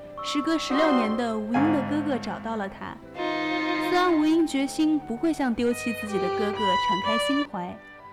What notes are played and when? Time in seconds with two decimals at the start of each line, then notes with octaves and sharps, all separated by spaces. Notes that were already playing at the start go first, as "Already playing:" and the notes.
0.18 C#6 E6
0.70 G3 C4 D4 F#4 C5 D#5 C6
1.54 G#1 G#2 D3 F5 G#5
3.16 D#4 F4
5.71 D#5
6.10 G4
6.56 B5
7.05 D5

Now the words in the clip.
时隔十六年的吴英的哥哥找到了他。虽然吴英决心不会向丢弃自己的哥哥敞开心怀。